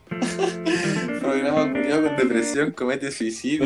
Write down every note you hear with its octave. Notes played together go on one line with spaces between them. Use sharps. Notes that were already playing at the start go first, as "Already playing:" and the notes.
F3 A3
F3
D#3 G3
F3 A3
A#3 D4
C4 D#4
A3 C4
A#3 D4
D#4
D4
C4
A#3 D4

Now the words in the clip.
Programa culiado con depresión comete suicidio.